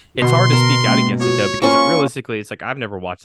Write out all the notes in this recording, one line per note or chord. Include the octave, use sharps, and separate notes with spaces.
B2 D3 C6
A#4 A5
G#3 A#3 C#4
F4 F#4 C#5
A#3 C#4 F4 C5 C#6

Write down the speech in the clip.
It's hard to speak out against it though because realistically, it's like I've never watched